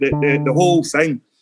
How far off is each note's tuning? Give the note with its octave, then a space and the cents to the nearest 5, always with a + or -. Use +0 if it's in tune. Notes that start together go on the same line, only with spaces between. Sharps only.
D3 +10